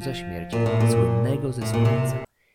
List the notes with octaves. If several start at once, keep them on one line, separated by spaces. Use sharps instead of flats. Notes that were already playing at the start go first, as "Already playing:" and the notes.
Already playing: F3
A#2
A2
A#2
A2
A#2
C3